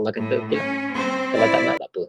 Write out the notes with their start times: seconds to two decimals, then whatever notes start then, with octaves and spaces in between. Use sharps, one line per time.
0.16 A2
0.52 C#4
0.92 C4 C5
1.33 E4 D5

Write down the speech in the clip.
Allah kata, okey lah. Kalau tak nak, tak apa.